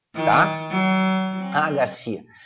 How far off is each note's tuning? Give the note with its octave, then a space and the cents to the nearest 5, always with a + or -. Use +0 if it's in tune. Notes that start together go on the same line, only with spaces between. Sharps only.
D#3 +35
F#3 +35
C4 +40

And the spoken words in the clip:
tá? Ah, Garcia,